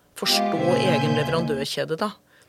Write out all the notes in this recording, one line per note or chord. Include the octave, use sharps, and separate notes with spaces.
G#3 B3 F4 G4
A#2 C#3 C5 E5 G#5 G6
D#2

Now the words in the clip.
forstå egen leverandørkjede, da.